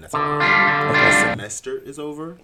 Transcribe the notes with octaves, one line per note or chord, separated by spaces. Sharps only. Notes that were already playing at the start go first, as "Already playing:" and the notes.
D3
G3 D4 F4
D3
G3 D4 F4